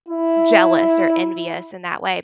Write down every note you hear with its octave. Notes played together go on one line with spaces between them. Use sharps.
E4